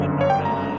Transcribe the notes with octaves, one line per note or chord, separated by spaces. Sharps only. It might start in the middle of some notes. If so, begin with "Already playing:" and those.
Already playing: G1 F#2 D3
C#5
G5
A#5